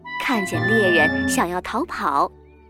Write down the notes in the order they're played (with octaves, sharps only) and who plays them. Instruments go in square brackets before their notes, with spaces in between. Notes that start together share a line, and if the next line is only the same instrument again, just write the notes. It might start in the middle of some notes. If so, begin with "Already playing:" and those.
[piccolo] B5
[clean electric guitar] F4
[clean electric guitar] A#2 F4 G4 [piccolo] A6
[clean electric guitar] G#3
F2 C#4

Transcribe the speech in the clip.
看见猎人想要逃跑，